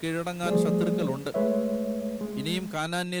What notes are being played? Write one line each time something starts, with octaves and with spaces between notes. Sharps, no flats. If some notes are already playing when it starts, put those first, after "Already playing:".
F3 G3 A3 G#4 C5 D5
G#3 A3 B4 C#5 E5
G#3